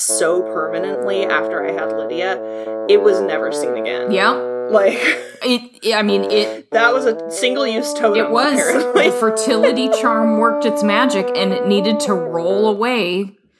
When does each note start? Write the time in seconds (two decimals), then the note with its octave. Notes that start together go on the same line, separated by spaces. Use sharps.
0.09 A2
0.83 D3
0.95 B2
1.16 A2
1.37 A2
1.59 G2
1.80 A2
2.09 B2
2.38 A2
2.66 A2
2.87 G2
3.08 A2
3.20 G2
3.29 A2
3.51 D3
3.64 B2
3.76 A2
3.88 B2
6.07 G2
6.30 A2
6.72 D3
6.94 D3
7.14 E3
7.37 G3
7.57 A3
7.78 D4
8.64 B3
8.93 B3
9.21 A3
9.49 E3
9.78 A3
10.06 D4
11.20 B3
11.50 B3
11.78 D4
12.07 B3
12.28 B2
12.49 B2